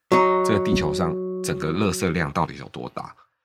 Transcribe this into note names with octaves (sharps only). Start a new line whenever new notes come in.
F#3 D#4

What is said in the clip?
这个地球上整个垃圾量到底有多大。